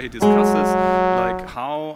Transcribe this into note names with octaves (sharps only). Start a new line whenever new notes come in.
F#3 G#3